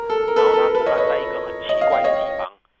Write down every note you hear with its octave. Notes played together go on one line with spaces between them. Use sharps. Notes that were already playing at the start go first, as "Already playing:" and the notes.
Already playing: A#4
A4
A#4
A4 B4
A#4
A4
A#4
A4 B4
C#5 D#5
C#5 D#5
C#5 D#5
D#5 F5
F5 G5
C#5 D#5